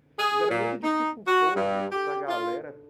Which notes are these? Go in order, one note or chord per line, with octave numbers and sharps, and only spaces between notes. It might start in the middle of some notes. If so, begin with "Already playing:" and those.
G#4
A#2
D#4
F#4
G2
G4
F4